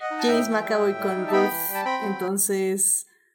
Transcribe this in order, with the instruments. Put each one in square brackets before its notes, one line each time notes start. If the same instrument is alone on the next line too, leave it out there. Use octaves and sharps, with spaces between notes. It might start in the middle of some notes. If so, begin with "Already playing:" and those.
Already playing: [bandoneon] D#5 F#5
D#4
A5
A2 E5 G5
E3
G3
A2
G3
D#4
A5
B3 G5 B5
E3
G3
A5
C4 G5 B5
F#3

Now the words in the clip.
James McAvoy con Ruth. Entonces,